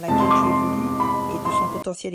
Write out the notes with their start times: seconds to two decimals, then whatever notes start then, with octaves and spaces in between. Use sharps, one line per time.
0.08 F2 C3 G#3 A5
0.20 C6
0.31 D6
0.43 C6
1.00 B5
1.45 C6